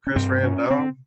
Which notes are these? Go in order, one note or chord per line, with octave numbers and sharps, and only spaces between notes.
C#4
G2 C4
C#4
C4